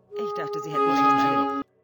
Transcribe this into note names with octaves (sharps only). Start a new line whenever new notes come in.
G#4
C#4 G#4 D#6